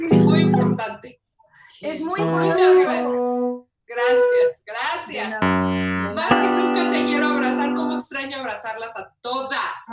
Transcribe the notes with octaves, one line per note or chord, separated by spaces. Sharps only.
A#2 E3 G3 B3 F#4 G#4
E3
F#4
B3
B4
F#2
B3 D4 F4 G4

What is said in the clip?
Muy importante. Es muy importante Muchas gracias. Gracias, gracias. De nada, de Más nada. que nunca te quiero abrazar. ¿Cómo extraño abrazarlas a todas?